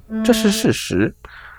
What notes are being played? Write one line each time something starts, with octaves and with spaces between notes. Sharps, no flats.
A3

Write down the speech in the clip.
这是事实。